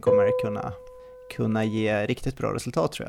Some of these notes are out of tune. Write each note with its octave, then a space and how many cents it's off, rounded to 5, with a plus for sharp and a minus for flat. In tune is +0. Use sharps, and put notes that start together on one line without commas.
B4 +35